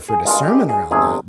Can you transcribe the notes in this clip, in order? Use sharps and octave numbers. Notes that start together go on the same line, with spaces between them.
G#4
G#1 G2 D#3 G#3 F4
G4
G#4
G1 F2 C3 G#4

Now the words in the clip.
for discernment around that